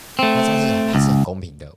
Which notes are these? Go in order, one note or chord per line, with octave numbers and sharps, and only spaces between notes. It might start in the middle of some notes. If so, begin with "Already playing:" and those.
A3 C4
C#2